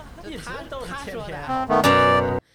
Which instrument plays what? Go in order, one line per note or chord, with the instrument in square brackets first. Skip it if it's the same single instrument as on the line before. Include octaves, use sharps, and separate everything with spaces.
[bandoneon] C4
D#3 A3 B3
[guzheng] F#2 B2 [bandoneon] D5